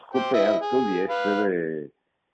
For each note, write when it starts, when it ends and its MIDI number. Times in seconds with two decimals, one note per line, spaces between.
0.15 0.31 67
0.15 0.31 72
0.15 0.31 79
0.34 0.56 64
0.34 0.56 75
0.34 0.56 76
0.62 1.04 68
1.09 1.42 71
1.09 1.42 77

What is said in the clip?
scoperto di essere